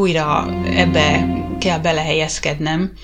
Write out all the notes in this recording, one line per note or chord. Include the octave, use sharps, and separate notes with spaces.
F2 C3 F#3 F4